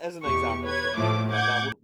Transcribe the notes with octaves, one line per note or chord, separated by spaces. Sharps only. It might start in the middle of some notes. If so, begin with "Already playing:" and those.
E2 B2 G4 C#6
B4 C#5 G#6
A2 F3 A3 D6
F#5 D6 G6 G#6